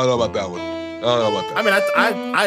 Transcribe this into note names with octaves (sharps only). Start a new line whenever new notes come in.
F2
E4
A4
D5
B3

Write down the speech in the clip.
don't know about that one. I don't know about that. I mean, I I, I